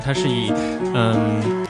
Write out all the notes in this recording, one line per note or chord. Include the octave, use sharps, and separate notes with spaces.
F#3
A#3 D#4
F#3
A#3 D#4
F#3